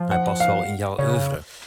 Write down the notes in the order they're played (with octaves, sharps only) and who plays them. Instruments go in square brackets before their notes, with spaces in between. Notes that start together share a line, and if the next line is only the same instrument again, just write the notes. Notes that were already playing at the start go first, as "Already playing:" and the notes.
Already playing: [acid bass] F3
[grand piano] F#5
F5
[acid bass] C#3 [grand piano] C#5